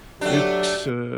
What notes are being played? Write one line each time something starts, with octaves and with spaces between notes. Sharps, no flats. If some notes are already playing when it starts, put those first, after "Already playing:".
F#3 A3 D4 G4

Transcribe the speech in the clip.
üks